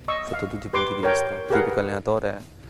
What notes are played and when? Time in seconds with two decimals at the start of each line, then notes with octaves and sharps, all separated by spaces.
0.08 D#5 C#6 E6
0.33 F5
0.73 G4 B4 C6 D6
1.03 A#4 C#5 G5
1.50 G4 G#4 A#4 B4 F5 F#5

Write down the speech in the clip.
sotto tutti i punti di vista. Tipico allenatore